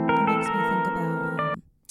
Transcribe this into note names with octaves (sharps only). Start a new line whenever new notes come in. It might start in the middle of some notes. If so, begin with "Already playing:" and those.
Already playing: E3 A3 C4
A#4
A4
A#4
D5